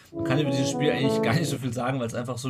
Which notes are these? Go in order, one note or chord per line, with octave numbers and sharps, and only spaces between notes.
C#3 E3 E4
C#4
B3
A3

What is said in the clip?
man kann über dieses Spiel eigentlich gar nicht so viel sagen, weil es einfach so